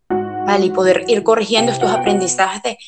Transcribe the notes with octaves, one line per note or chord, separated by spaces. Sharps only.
G#2 F#4 F#5
F#3
E3
E3
C3 G4 G5
F#4 F#5
B3 G5
F#4 F#5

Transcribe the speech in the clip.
¿Vale? Y poder ir corrigiendo estos aprendizajes